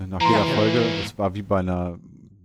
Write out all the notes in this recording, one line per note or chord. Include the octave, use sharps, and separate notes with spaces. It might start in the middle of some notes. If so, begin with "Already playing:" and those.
G#2 E3 A#3 A#5 C6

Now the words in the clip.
Ne? Nach jeder ja. Folge, es war wie bei einer